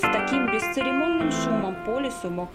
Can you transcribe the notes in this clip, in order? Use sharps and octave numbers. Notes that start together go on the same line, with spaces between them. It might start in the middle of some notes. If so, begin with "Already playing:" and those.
G3 B3 D4 F4 A4
G4
F4
G4
F4
F4
E3 A3 C4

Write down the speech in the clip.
с таким бесцеремонным шумом по лесу мог